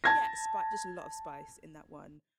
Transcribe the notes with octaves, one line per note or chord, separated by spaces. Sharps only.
A5 G#6 A#6